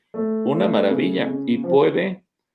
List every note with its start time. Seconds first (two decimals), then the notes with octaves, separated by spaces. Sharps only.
0.14 A3
0.51 A3
0.89 C#3
1.26 C#3
1.63 F3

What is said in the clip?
Una maravilla y puede